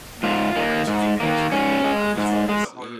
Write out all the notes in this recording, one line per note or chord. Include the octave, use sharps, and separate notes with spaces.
G#2 F4
D#3 A#3
G#2
D#3 A#3
G#2 C#4
G#3
G#2
G#3